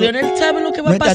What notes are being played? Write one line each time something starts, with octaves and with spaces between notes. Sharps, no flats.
F#4 G#4 F5